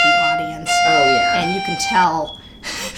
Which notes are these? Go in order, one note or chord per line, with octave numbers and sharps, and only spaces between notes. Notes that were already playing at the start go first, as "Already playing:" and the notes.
Already playing: F5
F5
G5